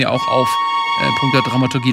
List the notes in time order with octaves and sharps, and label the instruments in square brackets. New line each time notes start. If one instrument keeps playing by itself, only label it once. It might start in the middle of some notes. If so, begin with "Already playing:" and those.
[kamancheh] A#5 C#6